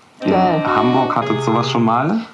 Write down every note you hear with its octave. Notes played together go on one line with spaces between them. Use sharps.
G#2 C4 D4 D#5
F#4
C3 G#4
G#3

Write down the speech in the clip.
In Geil. Hamburg hattet sowas schon mal?